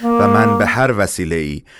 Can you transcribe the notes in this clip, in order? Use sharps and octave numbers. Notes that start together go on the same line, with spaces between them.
A#3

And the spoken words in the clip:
و من به هر وسیله ای